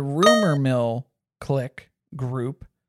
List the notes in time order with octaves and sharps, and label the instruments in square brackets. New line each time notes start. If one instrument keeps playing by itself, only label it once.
[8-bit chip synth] D#5 D#6